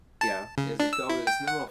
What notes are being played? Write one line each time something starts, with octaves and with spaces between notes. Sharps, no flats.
A5
C#3
D4
E6
E4
G5
F#5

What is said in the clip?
Ja. Also ich glaube, es sind immer noch